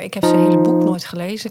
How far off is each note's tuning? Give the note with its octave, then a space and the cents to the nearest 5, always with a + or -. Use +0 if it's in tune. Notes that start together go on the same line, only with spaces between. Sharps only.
F3 +0 D#4 +0